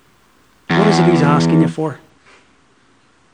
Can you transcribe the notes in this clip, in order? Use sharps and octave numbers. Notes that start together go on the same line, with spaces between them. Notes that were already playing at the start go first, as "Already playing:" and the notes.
E2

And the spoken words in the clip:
What is it he's asking you for?